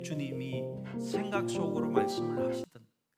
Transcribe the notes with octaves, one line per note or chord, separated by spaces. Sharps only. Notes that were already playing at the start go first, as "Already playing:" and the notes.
Already playing: C3 F3
D#4
A#4
C3
G3
A#3
G4
A#2
G3
A#3
G4
A#2
C4